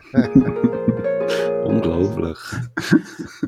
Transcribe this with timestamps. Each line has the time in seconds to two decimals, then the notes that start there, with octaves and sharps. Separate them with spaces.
0.23 A#2 G#4
0.41 G#4
0.48 A#2
0.56 A#4
0.72 F3 C5
0.97 F3
1.04 C#5
1.20 F4 G#4
1.30 A#4
1.38 G#4
1.44 A#2
1.69 D#3 G#4
1.93 D#3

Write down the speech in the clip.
Unglaublich.